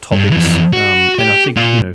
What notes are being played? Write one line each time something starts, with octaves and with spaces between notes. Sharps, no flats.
G2
F2 E3
F#4
G4
A#2 F4